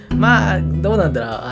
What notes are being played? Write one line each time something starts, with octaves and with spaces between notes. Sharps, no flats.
D#2 B3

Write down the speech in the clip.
まあどうなんだろう。